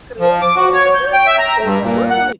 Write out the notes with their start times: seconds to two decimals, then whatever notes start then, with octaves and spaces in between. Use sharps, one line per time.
0.19 F3
0.42 D6
0.56 F#4
0.73 C#5
0.94 G6
1.13 G5
1.27 E5
1.39 A#5
1.63 G2
1.82 A#2
2.10 F#5